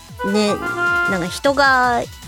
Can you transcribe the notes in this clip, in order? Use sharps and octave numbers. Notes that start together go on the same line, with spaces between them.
B4
G#4
G4
F4
F4